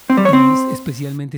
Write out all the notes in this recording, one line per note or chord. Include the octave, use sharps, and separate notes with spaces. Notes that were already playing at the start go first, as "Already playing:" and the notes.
C4
G3
C#5
C4